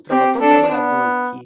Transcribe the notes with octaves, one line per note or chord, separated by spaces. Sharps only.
C4 G4
D4 A4
B3